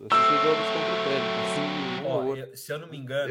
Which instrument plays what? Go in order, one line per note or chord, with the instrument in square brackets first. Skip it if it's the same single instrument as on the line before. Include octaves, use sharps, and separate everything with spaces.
[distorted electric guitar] F#3 C4 [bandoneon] A3 [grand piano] E6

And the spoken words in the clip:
Assisti os jogos contra o Pelicans. É, um eu, se eu não me engano.